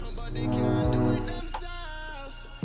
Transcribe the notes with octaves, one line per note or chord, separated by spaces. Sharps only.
G#2 B2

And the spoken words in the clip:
Nobody can do it themselves.